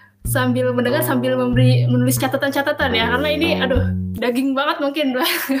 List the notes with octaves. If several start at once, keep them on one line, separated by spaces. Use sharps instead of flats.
A#2
B2
B2
A2
F2
F#2
F2
F#2
F#2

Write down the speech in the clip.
sambil mendengar sambil memberi menulis catatan-catatan ya karena ini aduh daging banget mungkin